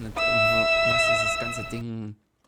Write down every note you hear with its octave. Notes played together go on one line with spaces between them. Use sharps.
E5 E6